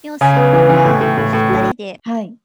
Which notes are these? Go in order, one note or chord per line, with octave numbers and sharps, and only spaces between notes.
C#3 G#5
B3
E3
E3
A2
A2
A2
A2
F#3